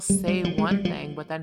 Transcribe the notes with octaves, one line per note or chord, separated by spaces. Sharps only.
G3
G3
F3
G#3
G3
F3